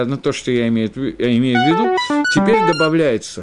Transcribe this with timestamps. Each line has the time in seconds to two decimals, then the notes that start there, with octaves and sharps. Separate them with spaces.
1.55 F#5
1.71 A4
1.84 F#4
1.97 B5
2.10 D4
2.24 F#6
2.37 G3
2.53 A4
2.73 F6